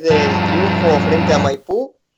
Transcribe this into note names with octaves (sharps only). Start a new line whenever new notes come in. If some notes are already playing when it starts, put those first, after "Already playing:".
G2 F3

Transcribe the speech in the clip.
del triunfo frente a Maipú